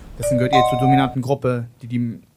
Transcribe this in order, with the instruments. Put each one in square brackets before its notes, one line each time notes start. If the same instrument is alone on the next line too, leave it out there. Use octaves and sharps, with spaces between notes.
[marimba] D5
[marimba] D#5 C6 [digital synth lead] F#5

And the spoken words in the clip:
Deswegen gehört ihr zur dominanten Gruppe, die die